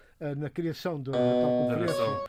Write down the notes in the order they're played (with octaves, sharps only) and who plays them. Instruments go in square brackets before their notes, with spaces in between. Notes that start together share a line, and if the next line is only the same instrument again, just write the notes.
[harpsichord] B2
C#5